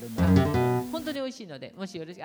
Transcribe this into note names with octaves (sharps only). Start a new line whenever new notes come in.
F2
F#2
C3
D3
B2